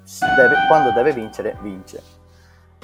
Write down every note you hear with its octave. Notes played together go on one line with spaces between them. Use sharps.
F#5
G5